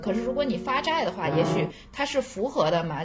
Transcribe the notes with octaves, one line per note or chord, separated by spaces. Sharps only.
F#3 A#3
C#3
D#3
E3
F#3